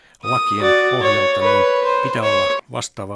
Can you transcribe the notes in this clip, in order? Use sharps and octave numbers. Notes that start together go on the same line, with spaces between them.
D#6
F#4 D5
C#5
B4 C#5
C5
C#5